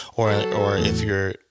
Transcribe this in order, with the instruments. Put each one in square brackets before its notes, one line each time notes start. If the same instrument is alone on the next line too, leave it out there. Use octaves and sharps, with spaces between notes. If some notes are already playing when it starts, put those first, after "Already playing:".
[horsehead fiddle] F#3 A4
[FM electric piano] E2 A2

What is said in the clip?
or or if you're